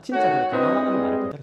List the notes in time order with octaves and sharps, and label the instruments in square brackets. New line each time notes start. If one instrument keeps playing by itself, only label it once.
[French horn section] D#3 A3 C#5 [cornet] F#4
[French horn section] G2 E4 [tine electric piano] C4 B4 C5 [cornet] D#5
[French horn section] G3 G#3